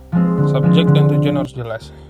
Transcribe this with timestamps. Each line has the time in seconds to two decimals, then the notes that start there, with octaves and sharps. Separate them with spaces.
0.12 F3 G#3 C4
0.37 D3
0.63 F3 G#3 C4
0.87 D3